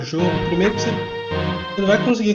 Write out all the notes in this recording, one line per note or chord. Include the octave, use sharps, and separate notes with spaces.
G#2 D#3 F#3 A#4
G#2 D#3 F#3
F2 D#3 F#3 C5
D#3 F#3